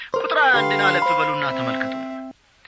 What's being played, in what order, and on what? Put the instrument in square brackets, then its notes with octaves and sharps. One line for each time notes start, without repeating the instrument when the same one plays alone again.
[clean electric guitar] A#4 C5
[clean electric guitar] D3 G4 B4 [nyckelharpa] F5 C6
[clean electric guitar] C5 B5
[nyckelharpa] C4 E5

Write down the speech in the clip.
ቁጥር አንድን አለፍ በሉና ተመልከቱ።